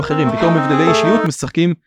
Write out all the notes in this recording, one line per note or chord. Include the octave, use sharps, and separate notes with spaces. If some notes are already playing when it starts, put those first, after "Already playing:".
Already playing: A#4
C4
A3
D#4
C4
G#4
A3 A4
D#4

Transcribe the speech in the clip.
אחרים, פתאום הבדלי אישיות משחקים